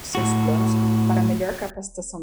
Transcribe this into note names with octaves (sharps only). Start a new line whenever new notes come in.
A2 F#4